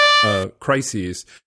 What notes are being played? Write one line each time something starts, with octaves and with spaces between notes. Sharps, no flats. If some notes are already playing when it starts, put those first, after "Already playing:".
Already playing: D5